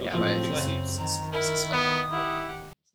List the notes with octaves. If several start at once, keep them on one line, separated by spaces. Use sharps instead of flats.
A2 F3 C4
F#2 C#3
D#3 A#5
E4 A#4
B3 D#6
E4 G4 F#5